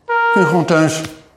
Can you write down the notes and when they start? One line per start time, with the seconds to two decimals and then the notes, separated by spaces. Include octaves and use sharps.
0.09 A#4